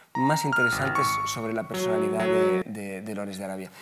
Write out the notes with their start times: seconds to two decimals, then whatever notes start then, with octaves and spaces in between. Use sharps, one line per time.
0.15 A#5
0.53 F6
0.72 G#1
0.95 C#6
1.74 F#3
2.20 F#3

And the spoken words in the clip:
más interesantes sobre la personalidad de, de, de Lorenz de Arabia.